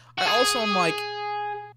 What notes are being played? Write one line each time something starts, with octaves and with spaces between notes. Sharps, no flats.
F#4
G#4